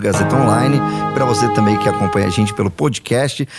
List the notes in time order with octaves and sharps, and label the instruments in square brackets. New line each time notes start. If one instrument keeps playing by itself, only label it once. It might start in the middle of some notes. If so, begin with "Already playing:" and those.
[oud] E2 G#2 D#3 [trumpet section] G#4